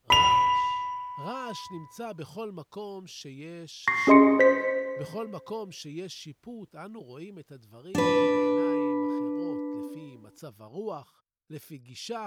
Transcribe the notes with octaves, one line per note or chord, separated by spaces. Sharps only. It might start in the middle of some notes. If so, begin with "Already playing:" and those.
B5 F7
C#6 A#6 C7
C#4 G#4 D#5 C6 C#7
C5 B6
D4 B4